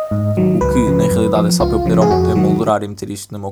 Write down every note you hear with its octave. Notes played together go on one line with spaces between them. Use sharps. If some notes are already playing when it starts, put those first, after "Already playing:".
Already playing: D#5
G#2
D#3 F#3
C#2 B4
C#3 F3
F#2
F3
C#2 F4
C#3 F3
G#4
F2 F#4
D#3 F#3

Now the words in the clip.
O que na realidade é só para eu poder emoldurar e meter isto no meu